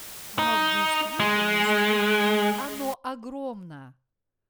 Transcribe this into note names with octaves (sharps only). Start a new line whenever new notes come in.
D#4
G#3